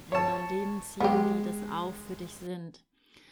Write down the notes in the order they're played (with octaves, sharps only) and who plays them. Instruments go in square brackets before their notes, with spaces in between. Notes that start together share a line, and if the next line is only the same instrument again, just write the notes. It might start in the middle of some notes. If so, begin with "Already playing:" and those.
[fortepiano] C#5 A5
[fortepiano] G#3 [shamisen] B3 G4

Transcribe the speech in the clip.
in dein Leben ziehen, die das auch für dich sind.